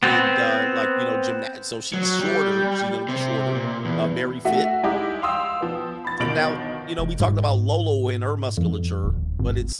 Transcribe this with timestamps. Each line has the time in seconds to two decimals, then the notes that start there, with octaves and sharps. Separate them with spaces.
0.03 B3 C4
1.94 F#3
2.20 G3
3.08 C3
3.55 A#2
3.85 E2
4.45 A3 F#4 E5
4.83 G#3 D#4 E4 G4
5.22 F5 G5 C6 D#6 E6
5.61 F3 B3
6.05 B5 A6
6.20 G1 B2 D#3 F3 D7 F#7
6.98 F1
7.20 G#2
8.57 F2
9.04 D#1
9.39 G#1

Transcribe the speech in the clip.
and uh like you know gymnast so she's shorter she's gonna be shorter uh very fit now you know we talked about Lolo and her musculature but it's